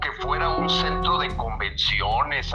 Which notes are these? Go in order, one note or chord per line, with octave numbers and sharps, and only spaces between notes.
F#4
F3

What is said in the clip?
que fuera un centro de convenciones,